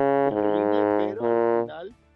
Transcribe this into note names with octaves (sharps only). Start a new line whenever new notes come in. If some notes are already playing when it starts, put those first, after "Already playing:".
Already playing: C#3
G#2
A#2